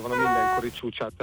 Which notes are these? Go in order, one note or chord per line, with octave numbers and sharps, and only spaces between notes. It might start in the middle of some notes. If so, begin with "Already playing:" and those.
B4
A#4
F#4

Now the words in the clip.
van a mindenkori csúcsát